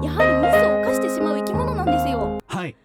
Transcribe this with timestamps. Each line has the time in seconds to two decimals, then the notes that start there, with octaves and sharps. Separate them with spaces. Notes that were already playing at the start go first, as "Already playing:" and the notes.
Already playing: D#2
0.19 C4 D#5
0.43 F5
0.53 G#3 D#5
0.87 C4
1.20 G#3
1.53 D#2
1.87 C4 F5
2.20 G#3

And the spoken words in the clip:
やはりミスを犯してしまう生き物なんですよ。はい。